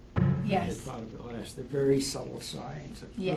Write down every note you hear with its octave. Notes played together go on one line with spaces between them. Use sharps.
F2 A2 C#3 F3 F#3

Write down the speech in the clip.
I had thought of it last. The very subtle signs of Yes.